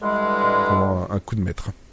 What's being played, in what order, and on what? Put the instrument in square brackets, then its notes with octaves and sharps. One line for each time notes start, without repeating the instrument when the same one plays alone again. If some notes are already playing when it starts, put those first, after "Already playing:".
[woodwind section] G2 D3 E3 G3 G#3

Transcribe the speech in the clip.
vraiment un, coup de maître.